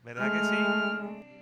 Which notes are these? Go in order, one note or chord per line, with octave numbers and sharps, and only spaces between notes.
G#3 A3 F6